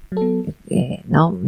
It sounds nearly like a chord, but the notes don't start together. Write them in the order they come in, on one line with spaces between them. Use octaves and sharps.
F#3 A4 B3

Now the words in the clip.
Eh, ¿no?